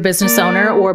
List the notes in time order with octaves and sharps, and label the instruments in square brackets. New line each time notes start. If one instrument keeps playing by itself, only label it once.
[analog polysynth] A#3 A#5 [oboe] D5